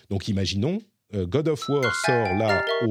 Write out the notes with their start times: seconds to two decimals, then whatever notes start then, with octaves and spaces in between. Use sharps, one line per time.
1.62 E6
1.83 C6 C#6 F6 F#6 C7
2.04 E5 F#5 G#5 G6 A6
2.25 G5
2.48 G4 D#5 A#5 F6 A6 C7
2.67 A#4 E5 C#6